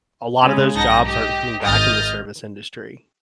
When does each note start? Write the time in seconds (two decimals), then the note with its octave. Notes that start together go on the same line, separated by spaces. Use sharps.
0.42 C#3 G#3
0.74 B1 G#2 D#4 F#5 A5 A#6
1.04 G4 D#5
1.64 G#1 D#5 D#6 F6 G6 A6